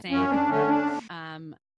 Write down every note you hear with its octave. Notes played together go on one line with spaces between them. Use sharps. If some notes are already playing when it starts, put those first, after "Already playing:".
F#2 C#4
D4
D3 A3 C#4
D4